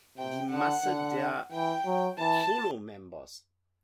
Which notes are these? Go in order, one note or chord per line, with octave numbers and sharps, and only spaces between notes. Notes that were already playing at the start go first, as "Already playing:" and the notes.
C3 G5
D3 F#5
D3
E3 G5
F#3
E3 A5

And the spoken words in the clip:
die Masse der Cholo-Members.